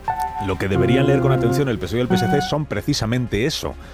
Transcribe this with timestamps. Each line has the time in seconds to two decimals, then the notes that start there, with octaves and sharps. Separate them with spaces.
0.08 F#5 A5
0.75 C#2 C3 F4 F#4
2.10 F#3 F#5